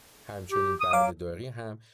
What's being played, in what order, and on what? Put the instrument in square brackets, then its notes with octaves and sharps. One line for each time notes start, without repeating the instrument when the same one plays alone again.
[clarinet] G4
D#6
[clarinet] F#3 [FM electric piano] F5 D6